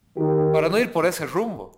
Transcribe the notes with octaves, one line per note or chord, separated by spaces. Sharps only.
D#3 D#4 G4